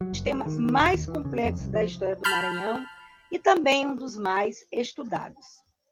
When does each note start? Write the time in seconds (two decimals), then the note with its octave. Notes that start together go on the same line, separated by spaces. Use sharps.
0.01 F#3
0.13 F#1
0.26 G#3
0.46 D#3
0.65 D#3
0.79 E1
0.94 D#2
1.08 E3
1.25 C#3
1.45 F2
1.60 C2
1.75 F3
2.24 A5 B5 F6 G6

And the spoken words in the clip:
temas mais complexos da história do Maranhão e também um dos mais estudados.